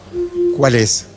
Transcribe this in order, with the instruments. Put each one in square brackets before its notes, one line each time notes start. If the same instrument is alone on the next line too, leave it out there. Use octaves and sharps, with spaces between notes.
[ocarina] F4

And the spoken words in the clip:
¿Cuál es?